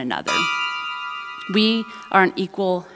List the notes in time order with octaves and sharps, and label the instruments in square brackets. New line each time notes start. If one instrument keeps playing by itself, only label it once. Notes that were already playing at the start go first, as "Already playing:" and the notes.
[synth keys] B5 D6 D#6 F6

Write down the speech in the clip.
another. We are on equal